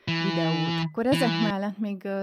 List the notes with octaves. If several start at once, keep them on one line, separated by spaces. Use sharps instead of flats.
E3
E3